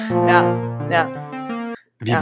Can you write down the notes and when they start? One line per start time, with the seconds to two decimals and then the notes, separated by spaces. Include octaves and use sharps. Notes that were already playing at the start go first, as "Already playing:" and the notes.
Already playing: A3
0.10 A#2 F3
0.28 A#3
0.45 A#2
0.63 A#2
0.80 D3
0.97 C4
1.15 D3
1.32 C4
1.49 A#3